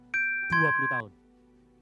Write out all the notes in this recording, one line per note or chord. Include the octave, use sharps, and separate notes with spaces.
G6 D7
C6 G#6